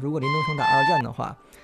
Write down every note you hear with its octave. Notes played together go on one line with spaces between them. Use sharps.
C6
A5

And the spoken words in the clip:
如果林东城打二战的话，